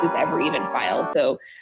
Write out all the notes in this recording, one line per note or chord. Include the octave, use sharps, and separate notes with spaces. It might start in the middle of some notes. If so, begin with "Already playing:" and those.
Already playing: G3 A#3 C#4 B4
D5
C#5
D5
C#5
F#5
A3 D4 F#4 G5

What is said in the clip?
is ever even filed. So